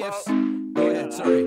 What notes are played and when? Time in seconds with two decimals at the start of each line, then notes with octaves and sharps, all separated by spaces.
0.26 G#3 C4 D#4
0.76 A#3 D#4 F#4 A#4 D5
1.24 C4 F4 A4 C5